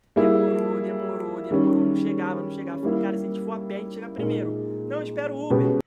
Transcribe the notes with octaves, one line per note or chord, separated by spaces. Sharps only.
G3 A#3 E4 G#4
D#3 G3 C#4
G3 A#3 E4
A#2 G#3 D#4 A#4
B2 G#3 C#4 G4 B4